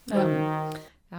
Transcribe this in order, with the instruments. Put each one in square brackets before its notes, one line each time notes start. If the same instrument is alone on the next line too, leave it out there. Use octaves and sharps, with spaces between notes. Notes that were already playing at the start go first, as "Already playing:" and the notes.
[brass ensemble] D#3 [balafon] G3 F#4 C5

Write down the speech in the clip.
Ja. Mm.